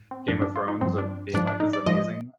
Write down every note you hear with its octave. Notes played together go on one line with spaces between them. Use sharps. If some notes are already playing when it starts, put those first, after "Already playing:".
Already playing: G#2
C4
G2 F3 D4
D4
F4
D#4
G2 F3 C4
D4
G#2 F3 D4
D4
D#4
D5
G#2 F3 D#5